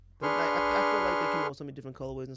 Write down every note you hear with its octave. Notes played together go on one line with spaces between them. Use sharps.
D4 G#4 B4 C6 C#6 F6